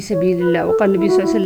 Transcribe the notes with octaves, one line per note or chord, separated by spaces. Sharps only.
C#5
B4
A4
E4
F#4
E4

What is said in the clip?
سبيل الله. وقال النبي صلى الله عليه